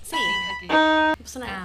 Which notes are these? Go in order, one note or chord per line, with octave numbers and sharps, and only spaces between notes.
B5
D#4